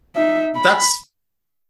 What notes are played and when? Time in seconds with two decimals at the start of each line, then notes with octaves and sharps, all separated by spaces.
0.15 D#4 E5
0.56 B5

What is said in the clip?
that's